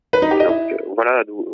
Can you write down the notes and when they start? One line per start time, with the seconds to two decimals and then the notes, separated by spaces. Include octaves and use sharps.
0.13 B4
0.22 D#4
0.31 G4
0.40 D#5
0.49 E4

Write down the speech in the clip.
Et donc voilà